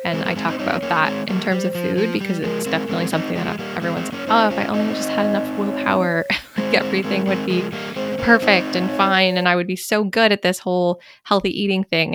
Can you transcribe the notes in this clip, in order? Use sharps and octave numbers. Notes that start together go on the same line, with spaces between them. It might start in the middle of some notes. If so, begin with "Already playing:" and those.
Already playing: C5
G#3 C4
G3 A#3
G#3 C4
C4 D#4
C5
C4 D#4 C#5
A#3 C#4
G#3 C4
G3 A#3
G3 C5
F3
F3
G3
F3 G#3 A#4
G#3 C4
G#3 C4
C4 D#4
F3 G#3
G#3
G3 A#3
G#3 C4
G#3 C4
A#3 C#4 C#5
C4 D#4 C5
C#4 F4
C4 D#4 D#5
D#5
C#5
G#3 C4 C5
G#3 C4
G#3 C4 A#4
G#3 C4
F3 G#3
G3 A#3
G#3 C4 C5
C4
A#3 C#4
C4 D#4
C#5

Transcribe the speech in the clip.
And I talk about that in terms of food because it's definitely something that everyone's like, oh, if I only just had enough willpower, like everything would be perfect and fine and I would be so good at this whole healthy eating thing.